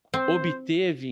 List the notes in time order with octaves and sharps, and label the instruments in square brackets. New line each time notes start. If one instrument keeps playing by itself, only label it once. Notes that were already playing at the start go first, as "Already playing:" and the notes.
[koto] C4 [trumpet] C5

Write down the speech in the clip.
obteve,